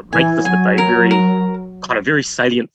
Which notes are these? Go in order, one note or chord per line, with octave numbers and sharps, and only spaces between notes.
E3 G#5
F#3 G#5
A#4
A#4